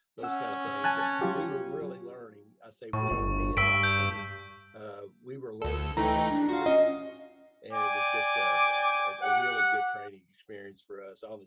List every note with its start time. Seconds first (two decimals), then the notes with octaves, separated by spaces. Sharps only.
0.23 C#4 F#5 E6
0.84 G#5 A5 F#6
1.21 F#3 F4 G4
2.93 A2 C#6
3.11 G1
3.57 G2 E6 B6 D7
3.83 G6
5.62 D2 A4
5.97 E3 A3 D#4 G5 A#5
6.29 D4
6.49 F4 F#4 F5
6.66 C#4 D#5
7.73 D5 G5 G#5 D6
9.22 G4 F#5